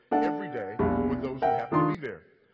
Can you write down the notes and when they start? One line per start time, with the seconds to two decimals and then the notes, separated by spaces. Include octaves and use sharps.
0.11 D4 A4 F#5
0.79 A#1 E2 B2 G3
1.19 C3
1.42 A#4 E5 F#5 G5
1.72 D#3 D4 F4 C6